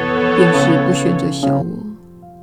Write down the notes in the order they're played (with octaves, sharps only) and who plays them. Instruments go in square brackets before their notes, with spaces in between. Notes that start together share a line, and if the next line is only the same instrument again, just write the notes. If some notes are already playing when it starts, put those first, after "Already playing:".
Already playing: [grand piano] E3 [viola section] B3 A4 C#5
[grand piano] C#3
C#3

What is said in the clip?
便是不选择小我。